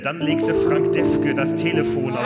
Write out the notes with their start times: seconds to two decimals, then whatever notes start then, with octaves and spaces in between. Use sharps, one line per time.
0.20 D4
0.29 A2 E4
0.43 A4
0.54 G4
0.65 E3 F4
0.97 D4
1.02 A2 E4
1.38 E3 E4
1.73 A2 F4